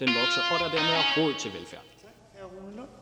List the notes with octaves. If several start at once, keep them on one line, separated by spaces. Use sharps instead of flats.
F4
D#4
C#4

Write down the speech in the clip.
den vokser, og der dermed er råd til velfærd.